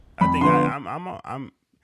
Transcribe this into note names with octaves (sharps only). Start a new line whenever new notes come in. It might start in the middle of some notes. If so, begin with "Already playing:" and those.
F2 B5
D3 F3 B3 C6